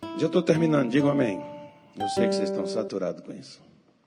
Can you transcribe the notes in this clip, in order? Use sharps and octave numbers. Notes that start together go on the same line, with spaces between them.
E4
A#3
D4
G5
G3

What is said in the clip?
Já estou terminando, digam amém. Eu sei que vocês estão saturados com isso.